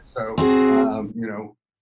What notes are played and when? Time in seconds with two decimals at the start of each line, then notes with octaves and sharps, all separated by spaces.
0.38 C4 F#4 G#4